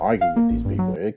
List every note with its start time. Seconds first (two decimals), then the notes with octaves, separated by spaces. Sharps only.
0.21 F5
0.36 A#3
0.50 A1
0.65 G2
0.79 F#3